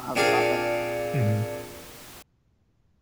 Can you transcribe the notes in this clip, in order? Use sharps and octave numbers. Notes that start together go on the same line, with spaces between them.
A#2 C4 D4 G#4 F5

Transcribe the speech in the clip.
how they got there. Mm-hmm.